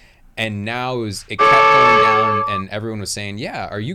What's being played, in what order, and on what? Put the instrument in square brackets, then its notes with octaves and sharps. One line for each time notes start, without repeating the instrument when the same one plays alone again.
[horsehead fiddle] A4 C#5 [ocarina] D6